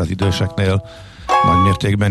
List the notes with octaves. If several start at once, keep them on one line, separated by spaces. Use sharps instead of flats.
E3
F#4 C5 G#5 C#6